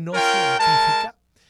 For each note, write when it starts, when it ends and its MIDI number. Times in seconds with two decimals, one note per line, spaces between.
0.14 0.56 61
0.14 0.56 65
0.14 0.56 70
0.14 0.56 79
0.59 1.02 56
0.59 1.02 70
0.59 1.02 81